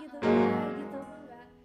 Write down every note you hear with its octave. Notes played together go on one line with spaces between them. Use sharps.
G#2 F#3 G#3 A#3